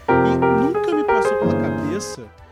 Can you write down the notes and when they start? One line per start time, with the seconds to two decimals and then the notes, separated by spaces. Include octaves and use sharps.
0.08 F2 C3 F3 C4 G4 A#4
0.42 G4 A#4
0.74 G#4
0.92 G#4
1.08 G4 A#4
1.25 G#4 C5
1.42 G1 G2 E3 A#3 C#4